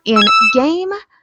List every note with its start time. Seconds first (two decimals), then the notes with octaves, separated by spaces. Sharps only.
0.16 E6
0.22 G#6
0.27 E6